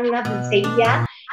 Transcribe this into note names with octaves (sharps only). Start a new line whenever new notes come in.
B2
D4
A#2